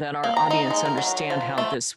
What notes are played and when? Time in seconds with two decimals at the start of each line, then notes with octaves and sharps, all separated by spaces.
0.24 A#3
0.37 A#5
0.51 D#4
0.70 G#3
0.85 A#4
0.98 F#3
1.30 F3
1.58 A3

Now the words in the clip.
that our audience understand how this